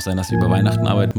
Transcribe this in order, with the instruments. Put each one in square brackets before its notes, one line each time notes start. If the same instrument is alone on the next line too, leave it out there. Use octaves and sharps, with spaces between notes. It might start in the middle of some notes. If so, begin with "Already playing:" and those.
Already playing: [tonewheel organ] A5
A2 F3 A#3 G#5
E5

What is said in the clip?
sein, dass ich über Weihnachten arbeiten